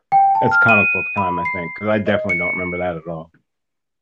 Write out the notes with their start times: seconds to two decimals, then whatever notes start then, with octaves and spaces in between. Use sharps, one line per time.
0.12 G5
0.35 A5
0.51 F6
0.69 D#7
1.17 B5
1.45 C7
2.07 D#5
2.29 C#7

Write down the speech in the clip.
that's comic book time. I think because I definitely don't remember that at all